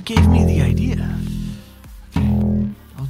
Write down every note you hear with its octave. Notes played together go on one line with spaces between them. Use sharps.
E1
E1